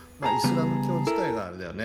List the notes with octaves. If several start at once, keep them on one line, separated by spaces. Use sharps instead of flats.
G#4 A5 A#5
C#3 G3 B3
E4 A4 A#4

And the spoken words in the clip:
まあ、イスラム教自体があれだよね。